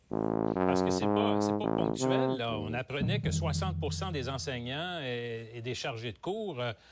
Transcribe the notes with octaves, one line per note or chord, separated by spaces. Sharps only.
A1
F#2
G#2
A1
C3
D#2
A#2 D3 F#3 A#3
F2 D#3 E3 G3